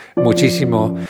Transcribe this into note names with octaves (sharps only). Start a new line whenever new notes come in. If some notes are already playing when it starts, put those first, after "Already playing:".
F3 D5
F3
F#2
F#2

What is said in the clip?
muchísimo